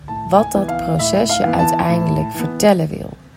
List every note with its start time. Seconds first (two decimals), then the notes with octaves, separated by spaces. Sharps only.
0.08 A2 A5
0.38 G#5
0.54 E3 B3
0.68 F5
0.99 A2 E5
1.30 F5
1.44 E3 B3
1.59 A5
1.89 A2
2.34 E3 B3